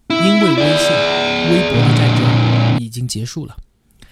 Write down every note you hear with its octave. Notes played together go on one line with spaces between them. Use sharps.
E4
G#4 D5
A#2 D3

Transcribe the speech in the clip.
：“因为微信。”微博的战争已经结束了。